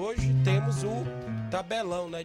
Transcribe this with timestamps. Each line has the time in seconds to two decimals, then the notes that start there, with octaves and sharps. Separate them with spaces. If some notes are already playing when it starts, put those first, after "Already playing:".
0.18 C3
0.47 C#3
0.76 C3
1.05 B2
1.27 A2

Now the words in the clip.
Hoje temos o tabelão, né?